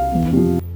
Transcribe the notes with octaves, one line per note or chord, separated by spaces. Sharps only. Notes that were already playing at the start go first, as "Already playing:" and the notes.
Already playing: F5
E2
C3 F3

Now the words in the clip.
うん、